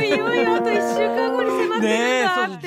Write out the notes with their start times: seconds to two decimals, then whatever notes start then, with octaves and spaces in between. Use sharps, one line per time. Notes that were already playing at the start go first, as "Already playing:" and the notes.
Already playing: C#3
0.12 F#4
0.33 A#3 F4
0.47 F4
0.76 D#5
0.96 C#5
1.17 C4 C5
1.28 C5
1.39 A4
1.49 F#4
1.59 F4
1.80 D#4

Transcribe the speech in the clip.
いよいよ あと1週間後に迫ってるんねえ、そう、だって。